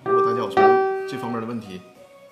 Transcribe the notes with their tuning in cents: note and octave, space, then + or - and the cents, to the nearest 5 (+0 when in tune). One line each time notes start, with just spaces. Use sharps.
G4 -5
G4 -30